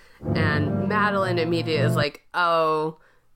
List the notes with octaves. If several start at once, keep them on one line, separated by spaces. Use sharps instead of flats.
G1 D2 G#2 E3 F3 A#3
G3 A#3
A#2 F3
B2 F3 A3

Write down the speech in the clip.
And Madeline immediately is like, "Oh,